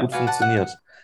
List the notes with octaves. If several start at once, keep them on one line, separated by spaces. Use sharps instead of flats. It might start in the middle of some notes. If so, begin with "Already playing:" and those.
F#4 B4 D5 F5 G#5
F#5 A5
F#5
F#5